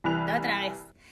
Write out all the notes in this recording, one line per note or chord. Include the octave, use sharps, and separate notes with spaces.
C2 E3 B5 F#6 F7